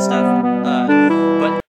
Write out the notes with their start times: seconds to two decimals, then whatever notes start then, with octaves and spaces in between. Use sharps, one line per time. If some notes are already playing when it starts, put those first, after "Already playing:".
Already playing: C3 G3
0.09 B3
0.42 B2 G3 B3
0.64 B3
0.87 D3 D4
1.09 E3 E4